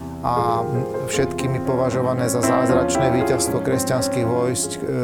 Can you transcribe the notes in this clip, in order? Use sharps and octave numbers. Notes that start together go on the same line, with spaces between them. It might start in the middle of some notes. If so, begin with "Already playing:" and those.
Already playing: E2 C3 E3
G#2 F3 F4 G#4
G#4
G4 A#4
G#4 C5
G#4 C5
E2 C3 E3 F4 G#4
C4
C#4
G#2 E3 C4
C#4
C4 E4
E2 C#3 F3 C#4 F4
E4 G4
F4 G#4
G#2 F3 C#4
C4
C#4
G2 E3 C#4 F4
F4 G#4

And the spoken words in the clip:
a všetkými považované za zázračné víťazstvo kresťanských vojsk e,